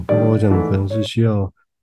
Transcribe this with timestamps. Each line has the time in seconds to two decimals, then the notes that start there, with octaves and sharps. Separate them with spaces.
0.09 G2 D#3 G3 D5
0.50 G#2 E3 A3
0.90 C#5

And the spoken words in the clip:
不过我想可能是需要